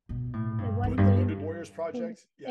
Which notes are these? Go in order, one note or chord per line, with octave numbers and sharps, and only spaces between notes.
B2
A2
G2
E2
G2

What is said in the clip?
The one the wounded you, warriors project yes.